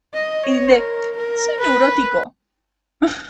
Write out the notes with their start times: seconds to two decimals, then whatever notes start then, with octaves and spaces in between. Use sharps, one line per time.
0.13 D#5
0.43 C#5
0.72 A#4
1.16 A#4
1.59 B4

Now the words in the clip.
Y Dean de, soy neurótico.